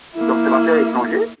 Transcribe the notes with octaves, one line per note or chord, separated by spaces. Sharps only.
A#3 E4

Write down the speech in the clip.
d'observateurs étrangers,